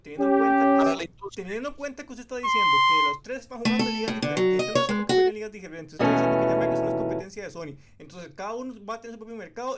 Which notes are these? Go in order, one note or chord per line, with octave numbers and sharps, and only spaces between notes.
C#4 G4
C6
A3
A4
A2
D3
F#3
D#5
C#5
G#3
F#4
D#2 B2 E3 A3 C#4